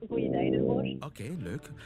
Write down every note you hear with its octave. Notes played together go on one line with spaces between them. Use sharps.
F#1 C2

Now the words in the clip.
Goeie dag ervoor. Oké, leuk.